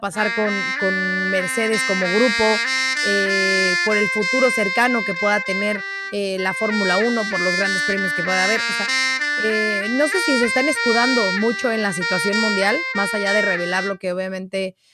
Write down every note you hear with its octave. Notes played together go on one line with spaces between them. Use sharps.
A#3
C4
D4
C4
C4
A#3
C4
D4
F4
C5
C5
C5
C5
C5
G4
C5
A#4
G4
F4
D4
D4
C4
A#3
C4
D4
F4
G4
A#4
C5
A#4
G4
A#4
A#4
C5
A#4
A#4
G4